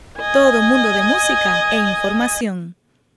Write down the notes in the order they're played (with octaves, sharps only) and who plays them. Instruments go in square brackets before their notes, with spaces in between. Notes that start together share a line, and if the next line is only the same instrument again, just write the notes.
[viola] D#5 G#5